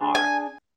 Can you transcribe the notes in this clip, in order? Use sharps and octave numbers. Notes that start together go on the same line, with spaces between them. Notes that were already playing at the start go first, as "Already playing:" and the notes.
Already playing: D4 G#4
G#5